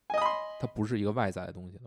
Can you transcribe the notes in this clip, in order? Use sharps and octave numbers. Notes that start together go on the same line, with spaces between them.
D#5 G#5 B5 C6 D#6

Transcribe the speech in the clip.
它不是一个外在的东西了。